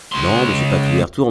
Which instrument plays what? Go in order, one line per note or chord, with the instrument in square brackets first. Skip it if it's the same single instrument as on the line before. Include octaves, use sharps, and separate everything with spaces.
[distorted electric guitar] C#2 C6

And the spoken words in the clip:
non, mais j'ai pas tous les retours.